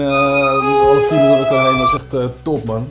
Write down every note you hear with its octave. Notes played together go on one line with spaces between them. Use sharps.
D#6
G#4
E5
D6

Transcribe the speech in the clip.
eh, alle vrienden door elkaar heen. Was echt eh, top, man.